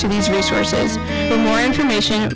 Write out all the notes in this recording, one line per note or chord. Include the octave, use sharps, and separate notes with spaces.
D#4
D4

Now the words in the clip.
to these resources. For more information,